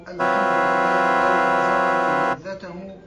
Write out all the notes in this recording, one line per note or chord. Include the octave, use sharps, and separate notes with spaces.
F#3 C4 F4 B4 C#5 E5